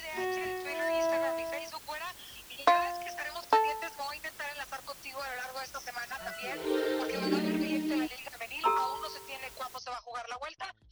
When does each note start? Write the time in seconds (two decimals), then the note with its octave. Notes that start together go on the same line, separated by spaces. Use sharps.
0.15 F#4
0.70 E4
2.67 F4
3.53 A4
6.05 E5 F#6
6.49 D#4 G4 A4 A#4 C5
7.10 F#3 A3 D4 D#4 G4
7.38 D#4
8.64 G4 A4 A#5 C6 E6